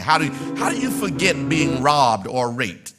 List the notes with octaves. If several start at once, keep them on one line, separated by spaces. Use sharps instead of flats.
C#4
C#3 C4
E3
C#3 A#3
A#3
F2
C4
E2
C#3 E3 C#4
C#3 C#4
C#3 C#4
E2
E3 E4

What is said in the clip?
How do you, how do you forget being robbed or raped?